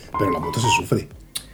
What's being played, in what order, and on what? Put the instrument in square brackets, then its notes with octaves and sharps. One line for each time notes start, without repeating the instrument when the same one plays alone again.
[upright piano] C6
B5
A#5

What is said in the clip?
pero la moto se sufre.